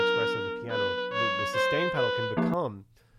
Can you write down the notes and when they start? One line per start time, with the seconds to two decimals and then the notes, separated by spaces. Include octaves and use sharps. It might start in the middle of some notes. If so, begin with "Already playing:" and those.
Already playing: F#3 B3 D4 A#4
0.71 B4
1.13 C#5
1.54 C5
1.95 B4
2.37 F3 A#3 D#4 G4